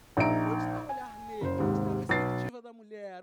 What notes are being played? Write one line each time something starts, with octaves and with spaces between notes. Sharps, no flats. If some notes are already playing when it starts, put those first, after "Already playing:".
A#1 D#4 E5 A#5 D7
G#5
F#1 C5
D#2 G#2 C3
B1 B4 A6 C7